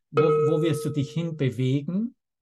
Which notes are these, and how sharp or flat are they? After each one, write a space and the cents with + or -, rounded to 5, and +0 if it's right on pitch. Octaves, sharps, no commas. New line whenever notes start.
A#4 -40